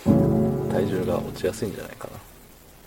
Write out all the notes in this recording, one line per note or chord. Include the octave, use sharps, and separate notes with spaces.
B1 F#2 A2 C#3 E3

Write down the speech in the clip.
体重が落ちやすいんじゃないかな。